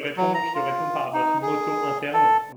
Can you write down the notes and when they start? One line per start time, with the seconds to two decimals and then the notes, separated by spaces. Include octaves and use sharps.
0.17 F#3
0.34 A#5
0.54 F4
1.13 D#4
1.42 G#4
2.13 A4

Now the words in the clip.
réponds, je te réponds par notre motto interne. On